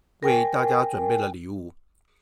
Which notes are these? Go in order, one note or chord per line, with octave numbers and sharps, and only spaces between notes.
A#4 G5 G#5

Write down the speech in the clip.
为大家准备了礼物，